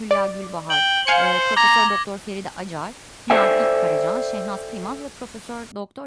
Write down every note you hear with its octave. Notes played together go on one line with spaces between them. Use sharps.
D5
G5 F#7 G7
C5 F5 G#5 C#7
A#5 D6 G#6 A#6
A4 C5 D5 E5 G5 G#5